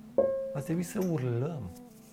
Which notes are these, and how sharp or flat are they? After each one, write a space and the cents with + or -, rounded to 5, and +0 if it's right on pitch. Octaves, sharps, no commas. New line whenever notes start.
C5 +45